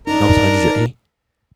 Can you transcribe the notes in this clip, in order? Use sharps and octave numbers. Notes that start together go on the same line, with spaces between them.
D4 D#4 A#4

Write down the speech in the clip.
然后我突然就觉得，哎，